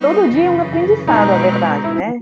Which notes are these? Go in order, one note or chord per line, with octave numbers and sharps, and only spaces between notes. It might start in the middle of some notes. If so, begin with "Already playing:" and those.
Already playing: G3 B3 D#4 F#4
F#2 C#3 E3
B2 G#3 C4 D#4
E4